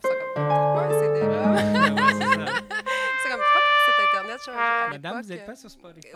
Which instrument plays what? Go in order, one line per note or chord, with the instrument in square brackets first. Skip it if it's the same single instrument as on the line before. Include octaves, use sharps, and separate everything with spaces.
[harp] C5
D3
G#5
G#4
A4
G#2
G#3
C5
[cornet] C5
D5
A#3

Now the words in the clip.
Ils sont comme, mais pourquoi un CD-ROM? c'est ça. Hein. c'est comme, pourquoi pas cet Internet? à Madame, vous n'êtes pas sur Spotify.